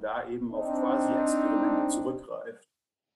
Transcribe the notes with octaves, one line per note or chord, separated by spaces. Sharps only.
C4 D4 D#4